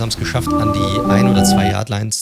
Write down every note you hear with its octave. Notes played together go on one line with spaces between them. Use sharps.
E2
D4
B2
G3
E2 F#5